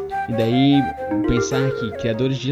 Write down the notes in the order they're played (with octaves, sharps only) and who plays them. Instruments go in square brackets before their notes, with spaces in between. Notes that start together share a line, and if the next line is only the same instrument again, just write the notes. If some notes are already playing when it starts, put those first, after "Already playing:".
Already playing: [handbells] G4
[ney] G5
C#5
F5
G5
C5
[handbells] D#4
[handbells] F4 [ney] A#4
[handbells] G4
[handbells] G#4 [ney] A#4
[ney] C5
A#4
F5
C#5